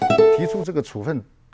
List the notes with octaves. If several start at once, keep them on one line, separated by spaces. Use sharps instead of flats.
F#5
E5
A4